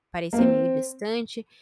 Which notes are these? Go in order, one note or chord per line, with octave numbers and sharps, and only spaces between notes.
A#3
C4